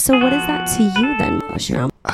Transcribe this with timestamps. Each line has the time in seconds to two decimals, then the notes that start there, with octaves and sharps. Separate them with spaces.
0.13 G#4
0.21 F3 B3 F#4
0.96 B4
1.03 A4